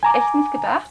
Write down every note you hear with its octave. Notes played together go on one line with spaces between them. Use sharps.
G#5 A#5 D6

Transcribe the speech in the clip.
ich echt nicht gedacht.